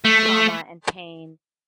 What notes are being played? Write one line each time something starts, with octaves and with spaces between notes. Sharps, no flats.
A3